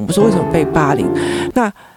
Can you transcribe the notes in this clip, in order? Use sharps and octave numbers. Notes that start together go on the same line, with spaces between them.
C#5
D#2 C#3 E3 C5
A#4
A4
G#4
F#4
G4
F#4
G4
F#2 D3 F3 F4